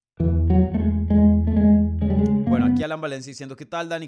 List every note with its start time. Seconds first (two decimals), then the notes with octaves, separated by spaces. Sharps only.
0.20 E2 E3
0.50 F#3
0.65 E2
0.74 A3
0.80 G#3
1.10 E2 G#3
1.47 A3
1.56 E2 G#3
2.01 C#3 G#3
2.10 G3
2.19 G#3
2.46 F#2 A#3
2.59 B3